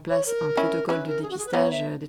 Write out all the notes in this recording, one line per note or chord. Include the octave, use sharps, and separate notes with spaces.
C#5
A#4
C#4 E4
C#4 E4 B4
A#4
G#4
F#4
G#4
B4
B3 D#4 C#5
E5